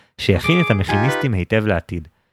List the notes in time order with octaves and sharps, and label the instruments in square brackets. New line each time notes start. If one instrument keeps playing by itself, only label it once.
[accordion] B2
[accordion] G#4 [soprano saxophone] D6
[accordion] D#4 F4 G4 [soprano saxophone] G#5
[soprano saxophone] B4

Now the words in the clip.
שיכין את המכיניסטים היטב לעתיד.